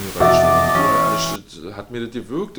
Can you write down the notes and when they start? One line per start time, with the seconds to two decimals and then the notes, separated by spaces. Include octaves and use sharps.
0.20 F2 C3 E3 F#4 D#5 E5 A5 D6
0.75 E3 C#4